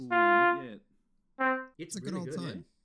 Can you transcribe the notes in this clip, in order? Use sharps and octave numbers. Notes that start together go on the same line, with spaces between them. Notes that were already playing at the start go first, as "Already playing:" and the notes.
F4
C4